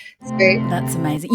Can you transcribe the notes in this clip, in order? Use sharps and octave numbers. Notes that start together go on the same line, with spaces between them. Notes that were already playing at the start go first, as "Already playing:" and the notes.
D2 C3 A3 C4
C4